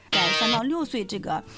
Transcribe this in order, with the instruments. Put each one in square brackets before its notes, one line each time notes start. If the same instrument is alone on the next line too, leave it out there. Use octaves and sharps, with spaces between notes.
[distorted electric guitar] D#3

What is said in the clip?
在三到六岁这个